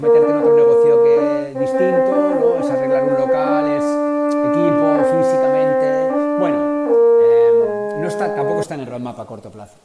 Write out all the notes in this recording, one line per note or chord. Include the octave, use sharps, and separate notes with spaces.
A#3
D4
A#3
D4
C4
C4
C4
D4
C4
A#3
C4
D4
C4
C4
C4
C4
D4
C4
D4
A#3
G#3
G#3